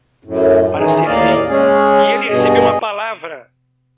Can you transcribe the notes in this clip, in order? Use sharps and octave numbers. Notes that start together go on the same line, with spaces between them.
F#2 A2
D#3 E3 D#4 G#4
D#2 A2 A#3 D5 D#5 F5
G#3 C#4 G#4
G2 B2 G#4 D#5